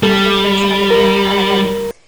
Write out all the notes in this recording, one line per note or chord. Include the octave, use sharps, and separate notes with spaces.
G3 A4
A#4